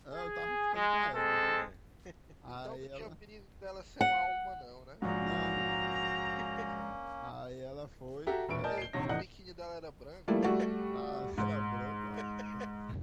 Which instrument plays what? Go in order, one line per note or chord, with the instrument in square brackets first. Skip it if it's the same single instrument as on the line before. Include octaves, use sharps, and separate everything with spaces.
[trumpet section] G#4
G#3
G#3 C4 A4
[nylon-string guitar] F#5
[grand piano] A#1 G#2 [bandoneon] A#3 C#4 [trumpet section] C4 A#5 [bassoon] F#4
[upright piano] F#4 G4 A4 E5 A#5
E1 A#2 B4 E5 C#6 D7
A#4 D5 D#5 G#5 A5 G6
C7 G7
A#1 D#2 C3 C#5 A#6
E2 A2 D4 D#5 F#5 F#6
[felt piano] F3 G3 A3 A#3 E4
G3 A3 F#4
G#2